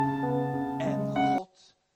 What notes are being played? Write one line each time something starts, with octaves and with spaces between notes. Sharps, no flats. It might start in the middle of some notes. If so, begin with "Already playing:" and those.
Already playing: C#3 A5
B3
C#3
G#3
C#3 F#5